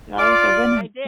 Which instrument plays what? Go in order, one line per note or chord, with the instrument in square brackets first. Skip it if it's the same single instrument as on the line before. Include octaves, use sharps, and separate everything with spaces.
[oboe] F4 [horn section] D5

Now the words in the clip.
That was their winning I did.